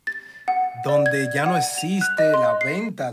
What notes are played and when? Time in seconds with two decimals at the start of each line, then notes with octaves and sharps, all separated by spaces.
0.07 A6
0.48 F#5
0.89 D5
1.06 G#6
1.46 F#5
1.78 F7
2.01 F#6
2.18 D#5
2.34 C6
2.61 C7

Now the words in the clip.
donde ya no existe la venta